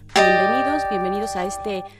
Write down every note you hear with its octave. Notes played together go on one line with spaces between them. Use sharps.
G4 D5 D#5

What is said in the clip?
Bienvenidos, bienvenidos a este